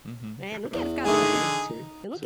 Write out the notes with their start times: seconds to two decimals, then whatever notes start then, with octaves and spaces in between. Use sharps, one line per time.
0.74 E2
1.05 G#2 D3 D#3 A3 G#4 D#6
1.34 D#4